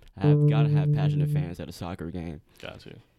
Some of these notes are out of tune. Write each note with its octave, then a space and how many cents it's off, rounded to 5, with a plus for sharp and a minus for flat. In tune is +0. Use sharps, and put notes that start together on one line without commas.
D3 +10